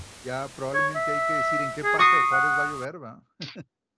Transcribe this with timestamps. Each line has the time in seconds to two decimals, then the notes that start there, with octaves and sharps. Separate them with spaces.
0.74 C#5
0.96 E5
1.84 G#4
1.99 F#4 C#6 D#6 C7
2.33 F#5